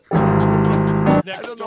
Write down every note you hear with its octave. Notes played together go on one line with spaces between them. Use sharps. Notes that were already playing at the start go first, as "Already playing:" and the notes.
G#1 G#2 E3 G3
D#3 F#3 B3 D4